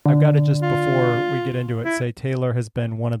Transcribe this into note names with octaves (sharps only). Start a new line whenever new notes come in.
D3
F4
E4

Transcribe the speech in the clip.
I've got to just before we get into it say Taylor has been one of